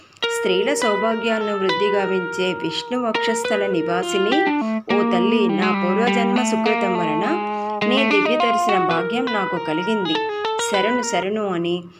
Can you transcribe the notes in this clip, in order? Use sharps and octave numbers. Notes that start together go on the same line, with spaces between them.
A#4
B4
A#4
A4
B4
A#4
A#4
B4
A#4
F4
G4
D4
A3
A#3
G3
G#3
G3
G3
A3
A#3
A3
G#3
G#3
A3
D4
D#4
F4
F#4
B4
A#4
B4
A#4
G#4
A4
G#4
A4
A#4
B4
A#4